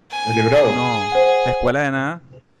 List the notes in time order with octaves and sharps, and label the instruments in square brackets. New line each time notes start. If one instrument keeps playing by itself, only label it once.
[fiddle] G#5
G#4
[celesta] C5 F#5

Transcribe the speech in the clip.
el librado. No, Escuela de Nada.